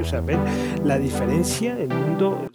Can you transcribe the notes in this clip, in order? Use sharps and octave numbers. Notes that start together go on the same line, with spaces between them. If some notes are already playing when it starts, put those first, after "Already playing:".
Already playing: E2
D3 G3 B3
E2
D3 G3 B3
C3
E3 G3 D4 G4
C3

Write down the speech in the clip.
o sea, ven la diferencia, el mundo, o